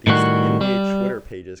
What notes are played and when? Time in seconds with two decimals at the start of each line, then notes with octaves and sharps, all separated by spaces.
0.07 A2 D#3 G3 F#4
0.61 G3